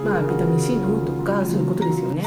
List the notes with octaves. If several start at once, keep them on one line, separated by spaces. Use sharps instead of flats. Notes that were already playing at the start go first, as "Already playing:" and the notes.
Already playing: C#3 G#4
C#3 A#4
F4
F#4
C#3
C#3 F4
F#3 F4
F#3
F#3 F4